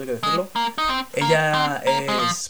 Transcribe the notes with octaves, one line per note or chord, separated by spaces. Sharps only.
G#3
A#3
D#4
C4
A#3
C4
A#3
G#3
F3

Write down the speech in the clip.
hay que decirlo. Ella es,